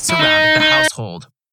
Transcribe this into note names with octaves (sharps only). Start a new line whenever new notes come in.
E4
D#4
D#4